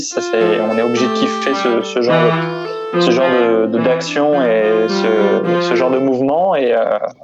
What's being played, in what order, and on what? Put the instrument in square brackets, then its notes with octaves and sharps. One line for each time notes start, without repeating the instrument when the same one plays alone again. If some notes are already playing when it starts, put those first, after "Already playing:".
[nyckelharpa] F4
[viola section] F3 [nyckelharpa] A4
[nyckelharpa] A4
[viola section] A3 [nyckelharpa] G4
[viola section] G3
[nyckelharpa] A4
[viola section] E3 [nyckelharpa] G4
[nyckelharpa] F4
A4
[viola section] F3 [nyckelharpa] B3
[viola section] F3 [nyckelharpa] C4
[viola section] E3
[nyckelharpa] D4
[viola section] F3 [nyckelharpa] F4
[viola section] F3 [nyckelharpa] F4
[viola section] G3
G3
[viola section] F3 [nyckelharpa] F4
[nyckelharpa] A4